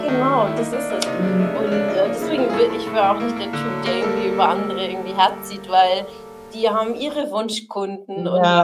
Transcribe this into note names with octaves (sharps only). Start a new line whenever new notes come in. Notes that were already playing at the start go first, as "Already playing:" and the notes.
Already playing: F#3 A3 D4
D#3
F#3
A3
E4
A#3 D#4
A#3 D4
A#3 D#4
C3 D#4
C#3 D4
A3 D#4
C#3 C#4
C#4
C#3 D4
F3 D#4
A#3 D#4
C#3 E4
F3 F4
G#4
A2 A4
A2
A2
A2
A#3
A#3
D3
F#3
A#3 A#4
G3 A4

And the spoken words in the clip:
genau, das ist es. Mhm. Und äh, deswegen will ich wäre auch nicht der Typ, der irgendwie über andere irgendwie herzieht, weil die haben ihre Wunschkunden ja.